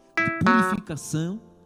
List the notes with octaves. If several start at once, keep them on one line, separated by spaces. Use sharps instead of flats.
E4
F#3